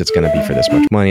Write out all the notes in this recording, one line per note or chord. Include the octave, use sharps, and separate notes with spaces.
A4
E5
G#3
E5
D4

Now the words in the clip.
It's going to be for this much money.